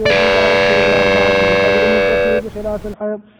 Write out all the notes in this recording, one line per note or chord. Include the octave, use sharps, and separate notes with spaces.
B4 D5